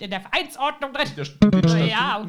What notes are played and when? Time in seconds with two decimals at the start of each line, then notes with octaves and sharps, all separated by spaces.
1.42 G#3
1.53 F#3
1.63 E3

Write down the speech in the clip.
in der Vereinsordnung drin. In, der, in den Statuten ja, okay.